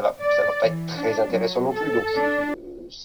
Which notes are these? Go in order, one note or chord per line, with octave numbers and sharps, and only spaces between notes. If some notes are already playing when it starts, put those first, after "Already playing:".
D5
E3
D4
F#3
A4
D4